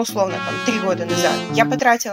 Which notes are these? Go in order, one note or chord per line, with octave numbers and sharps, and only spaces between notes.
A2
F#3 C#4
F#3
A3
A2
F3 C4
A3
D3